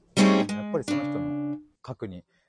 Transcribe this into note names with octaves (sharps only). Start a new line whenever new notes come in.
G3 A3 C4 C#4 D#4 G#4
G#3
C#3 D4